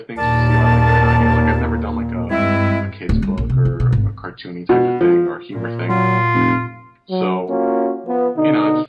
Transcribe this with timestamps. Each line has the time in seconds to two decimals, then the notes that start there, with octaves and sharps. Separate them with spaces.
0.17 D#2 A#2 A#3 A#4 D5 A5
2.30 G2 G#3 C4 E4
3.09 D1
3.22 G3
3.38 A#1
3.50 C3
3.65 F4
3.80 B2
3.92 G#1
4.69 B2
5.01 F3
5.52 A#2
5.89 F#3 F4
6.34 F1
7.10 F#3
7.48 A#3 C#4 F4 F#4
8.05 F3 B3
8.36 B2 D3 D#4